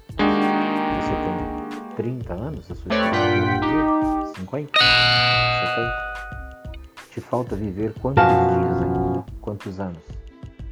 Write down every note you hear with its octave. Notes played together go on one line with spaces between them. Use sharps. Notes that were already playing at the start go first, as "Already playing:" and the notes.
D#3 G#3 A#3 D4 F#4 G4
A3 C4 G4 B4 C#5 D5
G2 A#2 F4 F#5 G5 B6
D#4 G4
D#5 F#5
F#2 B2 F3 F#4 F5 A5